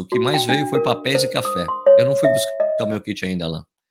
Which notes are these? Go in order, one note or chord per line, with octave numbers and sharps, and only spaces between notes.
F#4
G5
D4
A#4
C5
D#6
C6
C#5
E5
D#5